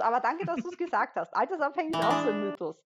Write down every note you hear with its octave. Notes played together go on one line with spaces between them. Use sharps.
E3
G#3
D4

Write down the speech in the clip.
Aber danke, dass du es gesagt hast. Altersabhängig ist auch so ein Mythos.